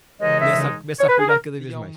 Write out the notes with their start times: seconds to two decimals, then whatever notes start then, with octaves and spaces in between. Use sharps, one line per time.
0.20 D#2 C#3 E3 G#3 D#4 D#5
0.40 E5
1.00 C#5
1.09 B4
1.19 G#4
1.29 A#4